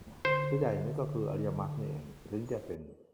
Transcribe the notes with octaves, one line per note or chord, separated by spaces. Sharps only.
D3 C5